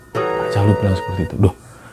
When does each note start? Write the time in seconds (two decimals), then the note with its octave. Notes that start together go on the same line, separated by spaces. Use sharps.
0.15 E3 G3 F#4 A4 B4 C#5 A#5 D#6